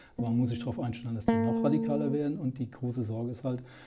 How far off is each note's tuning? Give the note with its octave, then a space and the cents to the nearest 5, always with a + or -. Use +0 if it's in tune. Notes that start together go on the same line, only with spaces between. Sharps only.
A#3 +25
A#3 -40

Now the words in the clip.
Aber man muss sich darauf einstellen, dass die noch radikaler werden. Und die große Sorge ist halt,